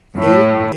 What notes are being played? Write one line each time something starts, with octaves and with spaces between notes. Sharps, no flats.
A2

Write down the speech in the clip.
Él, Claro.